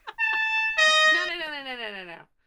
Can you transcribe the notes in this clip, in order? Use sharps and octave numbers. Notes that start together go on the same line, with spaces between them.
A5
D#5